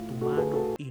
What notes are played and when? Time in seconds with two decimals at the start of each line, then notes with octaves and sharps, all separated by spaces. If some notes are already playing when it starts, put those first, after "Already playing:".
Already playing: A2 F4
0.21 F#4 A4
0.32 A4
0.37 G#4 B4
0.53 F#4 A4